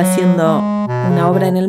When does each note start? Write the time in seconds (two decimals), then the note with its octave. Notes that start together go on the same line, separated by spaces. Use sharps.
0.01 F#3
0.45 G#3
0.88 B2
1.10 C#3
1.30 C#3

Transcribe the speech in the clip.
haciendo una obra en el